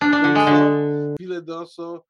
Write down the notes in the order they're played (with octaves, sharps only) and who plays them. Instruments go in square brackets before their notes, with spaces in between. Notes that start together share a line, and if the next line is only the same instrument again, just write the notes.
[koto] D4
D4
D3
G#3
D3